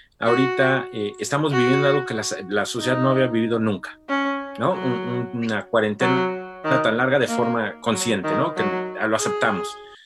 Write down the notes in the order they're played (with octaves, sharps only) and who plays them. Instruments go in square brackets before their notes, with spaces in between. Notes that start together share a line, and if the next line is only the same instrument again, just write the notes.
[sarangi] F#4
F#4
D#4
C#4
F#3
F#3
D#3
A#3
F#3
D#3
F#3
G#4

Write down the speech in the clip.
ahorita eh, estamos viviendo algo que la, sociedad no había vivido nunca, ¿no? una cuarentena tan larga de forma consciente, ¿no? Que lo aceptamos.